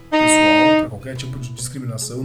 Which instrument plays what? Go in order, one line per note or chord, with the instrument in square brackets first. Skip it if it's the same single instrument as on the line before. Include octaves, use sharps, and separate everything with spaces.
[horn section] D#4